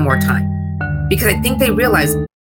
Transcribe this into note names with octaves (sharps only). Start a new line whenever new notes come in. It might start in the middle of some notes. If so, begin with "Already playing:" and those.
Already playing: F#2 D#3
G3
D2 D3
A3
G#3
D4
D#2 D#3 D#4
A4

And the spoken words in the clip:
more time because I think they realized